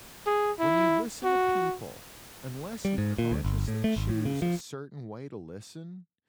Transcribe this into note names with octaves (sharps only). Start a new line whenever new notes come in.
G#4
E4
F#4
G3
G#2
A#2
D2
G1
A2
A3
G#1
A2
C#3
F3